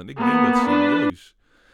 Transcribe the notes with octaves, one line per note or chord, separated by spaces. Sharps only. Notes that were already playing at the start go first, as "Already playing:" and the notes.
A#3 B3
D4 B4